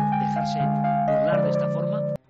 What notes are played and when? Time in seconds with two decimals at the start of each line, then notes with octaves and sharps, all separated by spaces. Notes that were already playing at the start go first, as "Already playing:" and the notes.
Already playing: D3 G#3 G#5
0.12 G5
0.36 F5
0.59 D3 G#3 F5
0.84 F5
1.08 D#5
1.32 D3 F3 G#3 D5
1.44 C5
1.55 D5